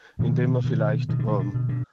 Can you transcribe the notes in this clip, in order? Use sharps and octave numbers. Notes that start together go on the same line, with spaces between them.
B2 D#3 F3
B2 D#3
B2 D#3
D3
D#3
D3
B2
D3